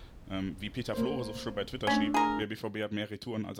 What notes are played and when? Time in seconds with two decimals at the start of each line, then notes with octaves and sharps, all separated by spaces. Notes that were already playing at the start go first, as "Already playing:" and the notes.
0.93 A#3 C5
1.87 A3 C#4 D4
2.14 G#4 A#4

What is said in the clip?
ähm, wie Peter Flore so schon bei Twitter schrieb, der BVB hat mehr Retouren als